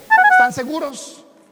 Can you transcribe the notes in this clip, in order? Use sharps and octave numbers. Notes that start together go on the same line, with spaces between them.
A5
F#5
G#5
F#5